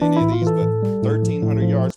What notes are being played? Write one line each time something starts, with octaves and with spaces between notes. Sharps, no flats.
E3 D4
A2 E4
F4
E3
A4
A2
G3
A2
F3
A2
F3